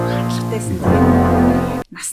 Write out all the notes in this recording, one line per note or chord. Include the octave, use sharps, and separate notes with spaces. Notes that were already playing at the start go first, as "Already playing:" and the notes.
Already playing: A#1 A#2 F3
F1 F2 F3 B3